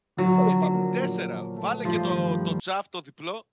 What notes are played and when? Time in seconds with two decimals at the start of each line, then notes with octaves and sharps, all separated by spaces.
0.17 D3 F#3
0.45 F3
0.74 A#3
1.01 A#2
1.28 F3
1.56 A3
1.84 G2 F3
2.12 D#3
2.40 G3